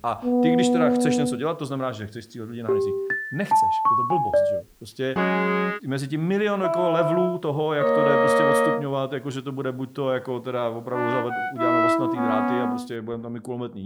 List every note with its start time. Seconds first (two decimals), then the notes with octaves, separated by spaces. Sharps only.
0.24 B3
2.69 G4
3.10 A6
3.51 A5
3.85 C#6
4.10 G#5
4.34 D5
5.16 F#3 G#3 C#4 F#4 G#4
6.64 E4
7.80 A#3 C#5 D#5
10.93 D4
11.29 F#5
11.59 E4 E5
12.15 B3 C#4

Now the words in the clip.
A ty, když teda chceš něco dělat, to znamená, že chceš střílet lidi na hranicích. Nechceš, je to blbost, že jo. Prostě mezi tím milion jako levelů toho, jak to jde prostě odstupňovat, jako že to bude buď to jako teda opravdu zaved, uděláme osnatý dráty a prostě budeme tam i kulometní